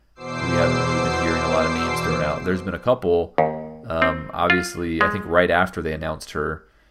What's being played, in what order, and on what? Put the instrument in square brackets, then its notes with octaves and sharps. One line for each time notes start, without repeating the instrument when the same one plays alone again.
[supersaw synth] E2 B2 C5 D6 E6 C7
[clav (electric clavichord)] D#2
C4
F4
G#3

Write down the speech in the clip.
we haven't really been hearing a lot of names thrown out. There's been a couple. Um, obviously, I think right after they announced her,